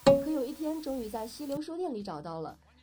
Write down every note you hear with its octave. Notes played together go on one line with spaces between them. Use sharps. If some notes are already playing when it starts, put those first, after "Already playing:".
C#4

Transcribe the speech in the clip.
可有一天终于在溪流书店里找到了。